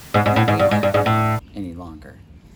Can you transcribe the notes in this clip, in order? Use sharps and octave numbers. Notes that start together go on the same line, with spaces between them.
G#2
G#2
A2
G#2
G2
G#2
G2
G#2
A2